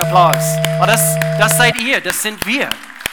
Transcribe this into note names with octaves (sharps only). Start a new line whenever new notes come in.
D#3 E5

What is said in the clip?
Applaus. das, das seid ihr, das sind wir.